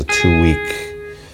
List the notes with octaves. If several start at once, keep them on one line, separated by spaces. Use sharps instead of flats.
G#4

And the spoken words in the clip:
a two week